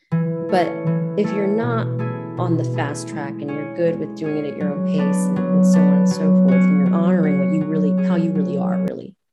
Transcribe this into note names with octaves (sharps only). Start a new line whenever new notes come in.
E3
A3 C#4
E3
A3 C#4
B2
A3 E4 G#4
B2
A3 E4 G#4
G#3
C#4 G#4
G#3
C#4 G#4
F#3
B3 D4
F#3
B3 D4
F#3
C#4 F#4
F#3
C#4 F#4
F#3
C#4 G#4
F#3
C#4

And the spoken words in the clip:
But if you're not on the fast track and you're good with doing it at your own pace and, and so on and so forth, and you're honoring what you really, how you really are, really.